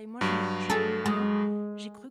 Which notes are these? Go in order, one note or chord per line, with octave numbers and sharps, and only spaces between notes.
G2 F#3
G#4 A4
G#3